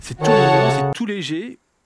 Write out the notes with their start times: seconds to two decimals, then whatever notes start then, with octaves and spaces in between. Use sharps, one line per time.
0.21 D#3 F#4 A4 C#5 F#5 A5
0.36 C#3
0.50 C#3
0.61 C3
0.73 C#3